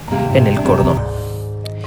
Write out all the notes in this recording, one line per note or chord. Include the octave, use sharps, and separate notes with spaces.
C3 A#3
C3
D4
C3 C4